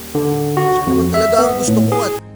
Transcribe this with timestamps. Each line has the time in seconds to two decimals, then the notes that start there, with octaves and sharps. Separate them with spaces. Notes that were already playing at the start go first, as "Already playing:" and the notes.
0.15 D3
0.57 F#4
0.87 F2
1.14 E5
1.39 B3
1.68 A2
1.92 G#4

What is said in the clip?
Siya naman talaga ang gusto ko at